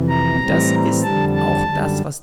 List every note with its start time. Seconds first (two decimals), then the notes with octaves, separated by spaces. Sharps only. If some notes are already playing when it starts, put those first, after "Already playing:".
Already playing: F2 C3 E3
0.09 A#5
0.40 A2 E3 G3 C4
1.03 F2 D3 G3 A5
1.35 A5
1.66 F#2 D3 G3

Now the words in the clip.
Und das ist auch das, was